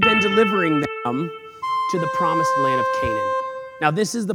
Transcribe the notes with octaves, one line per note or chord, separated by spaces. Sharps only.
A4
C6
C5